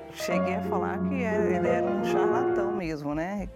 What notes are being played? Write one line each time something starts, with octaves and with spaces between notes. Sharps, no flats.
D#5
F#2 C#5 F5
F3 G#3
F#2
F3 G#3
F5
A#2 B4 D#5
F4
F3 A#3
G#4
F#4
A#2 F4
F#4